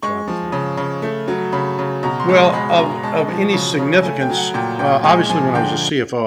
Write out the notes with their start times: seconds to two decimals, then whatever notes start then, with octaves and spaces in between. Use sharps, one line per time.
0.03 G#3 C#6
0.28 F3
0.52 C#3
0.77 C#3
1.02 A3
1.28 F#3
1.52 C#3 B5
1.79 C#3
2.03 B2 A#5
2.20 C6
2.29 G#3
2.36 C6
2.53 G#3 B5
2.78 B2 A#5
3.03 G#3 A5
3.28 F3
3.53 C#3
3.79 C#3
4.03 A3 G#5
4.21 G5
4.30 F#3
4.37 F#5
4.54 A#2 G5
4.79 A#2 G5
5.04 G#3 G#5
5.29 F3 G#5
5.54 D3 G5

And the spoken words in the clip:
job was that? well of, of any significance uh, obviously when i was a cfo